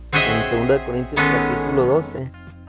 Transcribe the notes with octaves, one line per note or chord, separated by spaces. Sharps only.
C4 F#4 G#4 C#5 D#5 E5
D#3 G#3 B3 C#4 A4